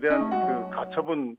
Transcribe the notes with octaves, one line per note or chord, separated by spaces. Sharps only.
C#4 D#4 D#5
A3
G#3 F#4 F#5
F#3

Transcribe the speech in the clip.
대한 그 가처분